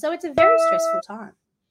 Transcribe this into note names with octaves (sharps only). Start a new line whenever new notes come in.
E5